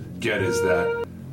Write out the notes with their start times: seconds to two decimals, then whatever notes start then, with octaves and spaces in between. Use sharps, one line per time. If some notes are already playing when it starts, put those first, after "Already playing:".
Already playing: A#2
0.39 G#2 A#4